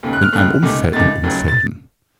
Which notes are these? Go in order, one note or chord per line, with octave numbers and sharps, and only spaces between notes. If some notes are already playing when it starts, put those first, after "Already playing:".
D#2 C#3 A3
F#6
F6
D#2 C#3 A3 F#6
C#2 C3 D#3 A3
C#2 C3 D#3 A3 A6
D#2 C#3 F#3 A3
A6